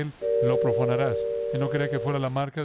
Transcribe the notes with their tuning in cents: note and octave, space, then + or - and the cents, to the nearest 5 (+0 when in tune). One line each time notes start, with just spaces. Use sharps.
G4 +0 A#4 +0 D5 -30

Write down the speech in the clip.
él, lo profanarás. Él no quería que fuera la marca